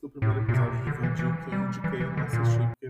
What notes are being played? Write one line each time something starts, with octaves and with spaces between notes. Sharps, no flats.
A2
A#2
C3
D3
E3
E3
G3
E3
E3
D3
A#2